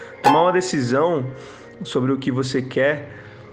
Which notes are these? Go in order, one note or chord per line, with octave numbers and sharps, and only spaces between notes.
B3 G#5 A5 C6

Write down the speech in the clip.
Tomar uma decisão sobre o que você quer